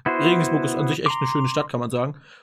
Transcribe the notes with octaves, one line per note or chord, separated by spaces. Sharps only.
B3 E4 F#4 C5
A#5 C6 D6